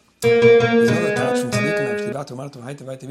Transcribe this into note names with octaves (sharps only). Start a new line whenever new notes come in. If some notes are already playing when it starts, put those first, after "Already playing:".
A#3
A#3
A#3
G#3
B3
G#3